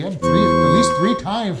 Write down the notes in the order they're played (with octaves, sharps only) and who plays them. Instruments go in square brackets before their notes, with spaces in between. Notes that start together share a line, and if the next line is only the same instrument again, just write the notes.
[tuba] E2 [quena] C5 [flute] C#6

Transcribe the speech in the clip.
had three at least three times